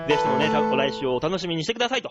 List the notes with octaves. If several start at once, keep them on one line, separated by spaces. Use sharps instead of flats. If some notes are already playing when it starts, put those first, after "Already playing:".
Already playing: E3
A4 B4
A2
A4 B4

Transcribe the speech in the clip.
ぜひともね、た来週をお楽しみにしてくださいと。